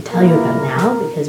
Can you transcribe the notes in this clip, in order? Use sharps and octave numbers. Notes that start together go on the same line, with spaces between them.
A#2 G3 A#3 E4 A#4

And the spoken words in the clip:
tell you about now because